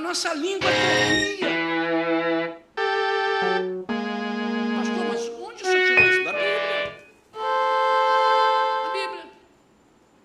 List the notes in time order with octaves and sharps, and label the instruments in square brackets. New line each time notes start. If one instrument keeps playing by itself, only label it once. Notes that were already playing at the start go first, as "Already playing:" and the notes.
[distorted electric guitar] B1 C#3 [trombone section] G#2 [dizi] C5 [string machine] A#6
[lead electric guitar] E3
[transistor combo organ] G4 A4
[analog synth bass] F#3
[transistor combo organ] G#3 [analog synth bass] A#3
[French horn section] F#4
[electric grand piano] D#7
[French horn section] E3 G#3 D5
[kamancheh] A4 C5